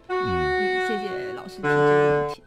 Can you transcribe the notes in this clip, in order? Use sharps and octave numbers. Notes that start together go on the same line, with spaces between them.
F#4
D3